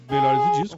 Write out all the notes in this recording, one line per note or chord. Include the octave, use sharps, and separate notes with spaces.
G#4